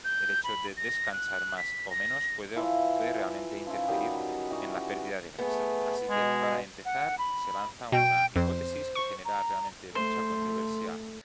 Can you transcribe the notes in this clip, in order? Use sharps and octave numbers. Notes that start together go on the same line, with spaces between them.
G6
B5
A#6
F#6
B6
A#6
E3 F3 E4
F3 C#4 D#4 E4
D#3 F#3 G3 D#4
B5
E3 G3 D#4 F#4
A3 B3 G#4
B2 G#3
F#5
B5
B2 G5
F2 C5
C#6
A#5
A3 C5